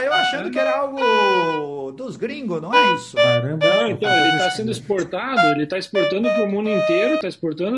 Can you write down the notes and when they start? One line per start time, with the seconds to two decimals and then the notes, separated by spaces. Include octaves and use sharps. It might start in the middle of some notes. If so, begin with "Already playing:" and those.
0.12 F#5
0.56 D#5
0.99 B4
2.74 B4
3.17 D5
3.62 D5
4.06 F#5
5.37 F5
5.95 D5
6.24 D#5
6.68 D#5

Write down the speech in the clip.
Eu achando é. que era algo dos gringos, não é isso? Caramba. Não, então, ele está sendo exportado, ele está exportando para o mundo inteiro, está exportando